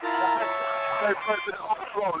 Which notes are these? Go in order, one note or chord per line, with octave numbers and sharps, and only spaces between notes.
E4 F4 A#4 A5 A#5
C#5 E5 A5
C6 D6